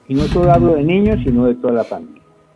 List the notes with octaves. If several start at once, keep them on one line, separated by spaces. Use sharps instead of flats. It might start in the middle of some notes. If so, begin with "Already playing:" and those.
G3
E3
D3
B2
A2
B2
C3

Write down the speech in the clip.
Y no solo hablo de niños, sino de toda la familia.